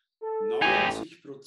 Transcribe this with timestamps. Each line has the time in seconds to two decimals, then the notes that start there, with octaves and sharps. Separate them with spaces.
0.22 A4
0.62 A1 D#4 G4 G#5